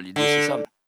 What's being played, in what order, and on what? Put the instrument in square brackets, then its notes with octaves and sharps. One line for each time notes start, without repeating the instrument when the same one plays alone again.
[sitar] D3